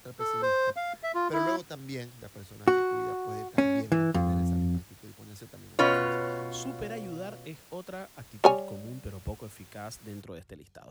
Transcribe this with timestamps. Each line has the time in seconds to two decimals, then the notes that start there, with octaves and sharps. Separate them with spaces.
0.19 A4
0.42 C5
0.76 F5
1.03 E5
1.15 F4
1.33 E4
2.68 F#4
3.58 C#4
3.92 E3
4.14 F2
5.79 B2 C#4 F4 B4 C#5
8.44 G3 C#5 G#5